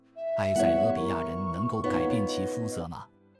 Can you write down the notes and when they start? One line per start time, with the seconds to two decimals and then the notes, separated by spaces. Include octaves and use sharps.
0.16 E5
0.56 G3 B3 E4 C#5 F#5
0.96 E4 A#4 C#6
1.84 B3 D#4 F4 C#5
2.26 D#5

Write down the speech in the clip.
埃塞俄比亚人能够改变其肤色吗？